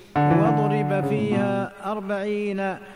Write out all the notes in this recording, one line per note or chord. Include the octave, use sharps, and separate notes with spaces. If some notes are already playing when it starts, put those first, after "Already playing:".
D3
E3
D3
C#3
A2
B2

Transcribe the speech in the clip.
وضرب فيها أربعين